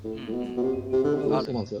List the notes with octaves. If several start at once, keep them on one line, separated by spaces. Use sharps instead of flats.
A2
A2
B2
B2
C3
C3
D3
C3
A2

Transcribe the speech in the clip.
うんロードストなんですよ。